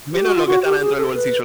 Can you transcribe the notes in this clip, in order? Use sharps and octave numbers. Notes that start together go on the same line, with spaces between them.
G4
F#4
F4
F#4
G4
G#4
A4
B4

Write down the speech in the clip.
Menos lo que están adentro del bolsillo.